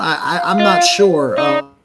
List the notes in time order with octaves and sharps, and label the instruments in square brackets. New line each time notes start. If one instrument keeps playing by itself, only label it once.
[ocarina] B5
F5
F5
[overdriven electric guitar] F4 [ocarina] D#5
[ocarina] F5
D5
C5
D5
C5
[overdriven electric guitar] D#4 [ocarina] D5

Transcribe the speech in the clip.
I, I am not sure. Uh, I